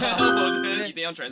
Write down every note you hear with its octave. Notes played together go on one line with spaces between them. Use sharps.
C4 F4 G4 D6 D#6 F#6 G6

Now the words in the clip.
我真的一定要 transpose。